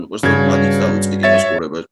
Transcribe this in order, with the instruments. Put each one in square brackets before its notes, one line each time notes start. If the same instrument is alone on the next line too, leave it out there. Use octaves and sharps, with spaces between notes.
[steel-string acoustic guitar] G2 F#4 [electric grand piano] C#3 G#6
[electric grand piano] C#5 E5 A6